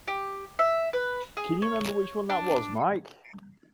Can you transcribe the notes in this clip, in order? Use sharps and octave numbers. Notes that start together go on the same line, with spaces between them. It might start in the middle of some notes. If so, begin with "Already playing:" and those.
G4
E5
B4
G#4
C#5
D4